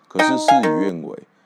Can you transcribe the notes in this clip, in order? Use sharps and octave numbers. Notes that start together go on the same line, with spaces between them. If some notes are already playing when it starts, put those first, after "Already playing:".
D#4 D#5 G5
F5 G#5
D#3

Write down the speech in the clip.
可是事与愿违，